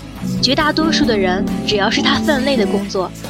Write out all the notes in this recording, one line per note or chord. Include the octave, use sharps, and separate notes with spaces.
C3 F#3 B3
F#3 A3 D4 G4
F#3 C4 G4
A3 E4 G4
G3 B3 F#4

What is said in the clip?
绝大多数的人，只要是他分内的工作，